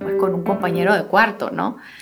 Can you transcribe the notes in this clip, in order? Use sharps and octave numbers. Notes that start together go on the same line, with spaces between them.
G3
A3
G3
G3